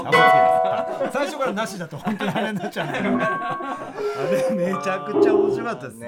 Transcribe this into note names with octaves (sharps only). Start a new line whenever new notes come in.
B4 E5 F#5 C#6
G3 B3
C#6 G6
G#4
C5
D6
D4 E4 F4 G4 G#4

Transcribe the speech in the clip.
箱付き。です。最初からなしだと本当にあれになっちゃうんで。あれめちゃくちゃ面白かったですね。